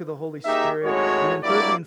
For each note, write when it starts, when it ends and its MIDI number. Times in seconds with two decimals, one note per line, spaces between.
0.45 0.69 58
0.45 0.69 63
0.45 0.69 67
0.45 0.69 68
0.45 0.69 76
0.84 1.37 32
0.84 1.37 45
0.84 1.37 56
0.84 1.37 66
0.84 1.37 73
1.43 1.74 54
1.43 1.74 58
1.43 1.74 62
1.43 1.74 64
1.43 1.74 67
1.43 1.74 74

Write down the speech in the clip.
of the Holy Spirit. And then, thirdly and